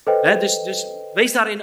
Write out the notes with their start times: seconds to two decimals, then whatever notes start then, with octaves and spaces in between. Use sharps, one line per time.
0.07 A4 B4 C5 D#5 G5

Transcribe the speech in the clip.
Dus, dus wees daarin